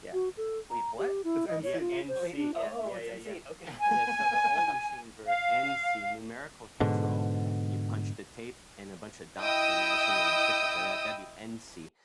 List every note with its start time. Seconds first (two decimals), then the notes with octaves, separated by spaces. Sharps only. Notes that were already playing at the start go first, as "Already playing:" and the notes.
0.13 F#4
0.37 A4
0.70 A#5
0.98 G4
1.24 E4
1.47 D#5
1.63 C#5
1.80 F4
2.08 C5
2.36 D4
2.54 E5
2.77 E5
3.80 G#5
5.25 F5
6.80 G#2 B2 D3
9.40 E4 D#5 G5 D#6 E6